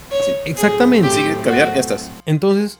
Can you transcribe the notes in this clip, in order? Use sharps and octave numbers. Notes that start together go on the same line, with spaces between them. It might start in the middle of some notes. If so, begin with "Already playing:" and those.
C#5
A2 F#3 A3 C4 G#4
G4
F#4